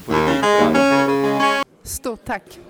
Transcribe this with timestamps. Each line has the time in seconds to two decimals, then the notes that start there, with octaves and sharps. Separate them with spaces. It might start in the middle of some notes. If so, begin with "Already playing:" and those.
0.10 D#2
0.25 C#3
0.43 G#3
0.58 D#2
0.75 C#4
0.91 C#3
1.07 C#3
1.23 G#3
1.40 C#4